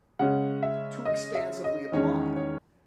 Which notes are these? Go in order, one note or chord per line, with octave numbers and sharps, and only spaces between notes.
C#3 G#3 C#4 F#5
E5
D#5
E5
D#5
E2 D#3 G#3 C#4 C#5
C#5